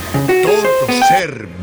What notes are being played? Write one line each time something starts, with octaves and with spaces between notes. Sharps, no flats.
C#3
F#4
G#4
C5
B3
G5